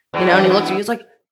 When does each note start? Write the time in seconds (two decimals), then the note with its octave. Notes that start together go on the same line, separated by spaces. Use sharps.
0.14 E2 E3
0.27 E2 A#3 D4
0.50 B3 E4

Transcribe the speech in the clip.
You know, and he looked at me. He was like,